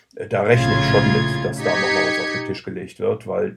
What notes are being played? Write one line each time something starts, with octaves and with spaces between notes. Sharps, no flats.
A#1 A2 C#3 F4 G#6
D#4 G4 G#6 B6 C#7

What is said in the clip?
da rechne ich schon mit, dass da nochmal was auf den Tisch gelegt wird, weil